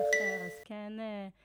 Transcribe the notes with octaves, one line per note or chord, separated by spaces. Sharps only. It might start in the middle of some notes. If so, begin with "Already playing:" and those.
Already playing: A4 D5 F5
B6